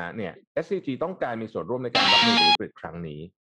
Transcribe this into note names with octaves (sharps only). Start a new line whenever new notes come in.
C4 C#4
B4 A#5
A#3
G#5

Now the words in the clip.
เนี่ย SCG ต้องการมีส่วนร่วมในการรับมือกับวิกฤตครั้งนี้